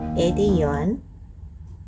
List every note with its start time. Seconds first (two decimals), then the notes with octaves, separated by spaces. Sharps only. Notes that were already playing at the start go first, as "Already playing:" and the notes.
Already playing: D#2 G5
0.19 D3
0.49 D#2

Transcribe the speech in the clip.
80 yuan.